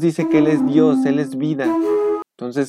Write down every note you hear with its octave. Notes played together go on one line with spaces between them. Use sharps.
E4
E4
D4
C4
C4
E4
G#4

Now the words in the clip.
dice que Él es Dios, Él es vida, entonces